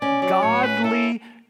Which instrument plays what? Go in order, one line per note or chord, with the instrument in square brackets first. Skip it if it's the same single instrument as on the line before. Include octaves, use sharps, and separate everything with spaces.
[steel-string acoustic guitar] C#4 [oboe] D5
[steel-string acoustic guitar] F#3 [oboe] D5
[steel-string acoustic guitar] A2 [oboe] C#5
[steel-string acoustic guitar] C#4 [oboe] B4
[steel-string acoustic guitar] E4 [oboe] A4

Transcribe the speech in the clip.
godly